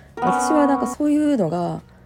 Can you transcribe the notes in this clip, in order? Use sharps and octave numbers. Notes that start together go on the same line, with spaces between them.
B3 C#4 A#4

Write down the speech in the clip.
私はなんかそういうのが